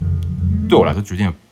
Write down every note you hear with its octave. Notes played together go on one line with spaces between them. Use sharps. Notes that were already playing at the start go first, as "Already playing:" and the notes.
F2 C#3 F3
F2 C#3 F#3
G#3
A3
C#3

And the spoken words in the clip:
对我来说决定了